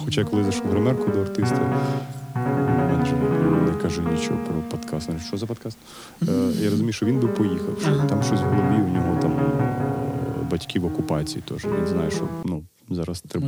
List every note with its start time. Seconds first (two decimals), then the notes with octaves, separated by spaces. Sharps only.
0.23 A#3
0.33 B3
0.44 A#3
0.55 A#3
0.65 G#3
0.75 G#3
0.87 G#3
0.97 G#3
1.07 G3
1.42 B2
1.50 C#3
1.72 C#3
2.35 B2
2.46 C#3
2.57 C#3
2.68 B2
2.78 C#3
2.88 C#3
2.99 B3
3.21 G#3
3.31 E3
3.42 D#3
3.48 G#3
3.53 G3
3.63 G#3
4.06 A#3
7.03 A#3
7.14 G#3
7.25 G3
7.35 G3
7.46 G#3
7.84 G3
7.89 G#3
7.99 C#3
8.10 C#3
8.20 B2
8.31 B2
8.42 C#3
8.52 B2
8.63 C#3
8.74 D#3
8.95 B2
9.05 D#3
9.16 C#3
9.38 C#3
9.59 B2
9.80 C#3
10.87 D#3
11.64 G#3
11.72 G3
12.14 E3
12.24 E3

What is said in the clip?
Хоча коли зайшов гримерку до артиста. Мені менеджер не каже нічого про подкаст. Що за подкаст? Mm-hmm. Я розумію, що він би поїхав. Що ага. Там щось в голові, у нього там е, батьки в окупації теж. Він знає, що ну, зараз треба.